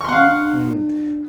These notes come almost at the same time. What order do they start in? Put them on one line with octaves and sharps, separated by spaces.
C#6 C6 F#5 F5